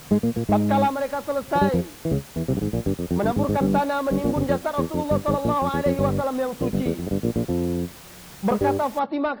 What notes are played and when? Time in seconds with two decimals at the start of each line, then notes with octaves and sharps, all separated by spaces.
0.11 G#2 G#3
0.23 A#2 A#3
0.36 A#2 A#3
0.49 G#2 G#3
1.55 F3
1.61 G2 G3
1.74 F2 F3
2.05 E3
2.11 C#2 C#3
2.36 E2 E3
2.48 C2 C3
2.57 G2
2.61 G#1 G#2
2.73 A#1 A#2
2.86 G1 G2
2.99 F2
3.11 F2
3.23 G1 G2
3.36 G#1 G#2
3.49 G#1 G#2
3.61 G1 G2
4.11 G1 G2
4.24 A#1 A#2
4.36 G1 G2
4.49 F2
4.78 E2
4.94 F2
5.11 G1 G2
5.28 G#1 G#2
5.45 A#1 A#2
5.62 F2
5.74 E2
5.86 F2
5.99 G1 G2
6.61 A#1 A#2
6.73 G1 G2
6.86 E2
6.99 F2
7.07 G#2
7.11 G1 G2
7.23 A#1 A#2
7.36 A#1 A#2
7.48 F2 F3
8.51 G#3
8.61 G2 G3